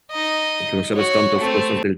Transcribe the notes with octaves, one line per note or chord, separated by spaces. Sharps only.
D#4 D#5
F#4 C#5
A3 C4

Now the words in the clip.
y que no sabes tantas cosas del